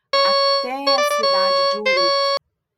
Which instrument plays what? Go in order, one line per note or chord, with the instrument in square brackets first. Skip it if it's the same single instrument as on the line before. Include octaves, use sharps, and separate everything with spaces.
[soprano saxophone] C#5
C#5
D5
D5
C#5
C5
C#5